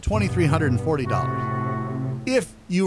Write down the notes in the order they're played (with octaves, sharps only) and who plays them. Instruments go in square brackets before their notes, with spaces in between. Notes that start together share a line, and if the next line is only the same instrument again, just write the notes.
[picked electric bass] F#1 B2 [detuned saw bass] G2 [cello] B3
[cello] A2 [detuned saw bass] C3 [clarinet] F#4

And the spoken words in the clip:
$2,340. If you